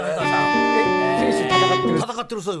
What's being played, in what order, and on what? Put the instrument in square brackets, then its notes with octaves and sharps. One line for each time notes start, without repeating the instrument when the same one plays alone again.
[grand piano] F#3 [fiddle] D4
[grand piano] A#3 D#4 G4
F#3
A#3 D#4 G4
[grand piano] C3 [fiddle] F#4
[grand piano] F#3 A#3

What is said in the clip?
たのえ、選手戦ってる？戦ってるそういう。